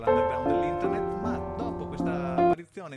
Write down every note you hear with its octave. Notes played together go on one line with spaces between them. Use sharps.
E2 A4 C5
D3 F4
F3 G4
E2
F3
F3
F4